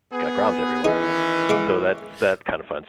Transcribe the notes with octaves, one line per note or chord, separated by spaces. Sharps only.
B3 G#4
D#3 E3 C#4 D#4 G#4
G#3 F5 D6